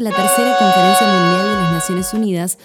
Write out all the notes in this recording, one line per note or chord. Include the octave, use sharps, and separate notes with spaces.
C#5 F#5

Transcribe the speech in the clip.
la tercera Conferencia Mundial de las Naciones Unidas